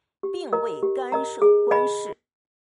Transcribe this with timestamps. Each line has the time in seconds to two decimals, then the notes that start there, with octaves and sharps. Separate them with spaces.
0.23 G4
0.53 A#4 D#5 A#5
0.83 G4
1.12 A#4 D#5 A#5
1.42 G#4
1.71 D#5 G#5 B5